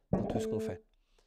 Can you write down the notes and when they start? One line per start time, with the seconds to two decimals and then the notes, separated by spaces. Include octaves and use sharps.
0.13 F#3
0.18 G#3
0.24 G3
0.30 A#3
0.35 A3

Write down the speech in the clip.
dans tout ce qu'on fait.